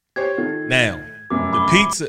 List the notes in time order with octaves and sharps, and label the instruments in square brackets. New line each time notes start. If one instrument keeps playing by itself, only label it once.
[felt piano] G4 C5 C#5 [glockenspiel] G#6
[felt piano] D#3 F4 A4
[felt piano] F1 F#2 [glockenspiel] D6
[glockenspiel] B5 D6 G7